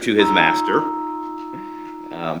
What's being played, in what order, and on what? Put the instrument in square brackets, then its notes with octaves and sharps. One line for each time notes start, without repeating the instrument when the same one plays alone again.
[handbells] D#4 F4 A#5 D#6 E6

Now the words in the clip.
to his master. Um,